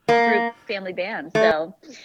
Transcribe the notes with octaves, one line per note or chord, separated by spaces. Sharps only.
A#3
A3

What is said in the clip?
group family band. So,